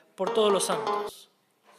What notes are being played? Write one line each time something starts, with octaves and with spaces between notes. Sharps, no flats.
A#3
A#3
A3
G#3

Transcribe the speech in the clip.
por todos los santos.